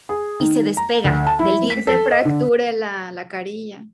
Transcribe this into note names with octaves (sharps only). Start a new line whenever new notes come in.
G#4
D#3
A#5
D2
A5
E4
B6
A4
D#5
D3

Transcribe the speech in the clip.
y se despega del diente. se fracture la, la, carilla.